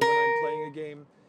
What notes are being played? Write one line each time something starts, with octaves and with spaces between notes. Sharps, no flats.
A#4